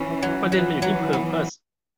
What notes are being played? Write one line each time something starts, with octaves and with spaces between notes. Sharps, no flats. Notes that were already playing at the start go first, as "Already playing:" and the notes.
Already playing: E3 C#4
F#3
E3 F#3
F#3
B3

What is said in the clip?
ประเด็นมันอยู่ที่ purpose